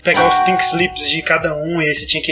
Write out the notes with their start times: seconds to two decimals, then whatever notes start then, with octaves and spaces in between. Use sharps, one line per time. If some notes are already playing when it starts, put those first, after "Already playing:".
0.14 F#4 G5 A#5 B5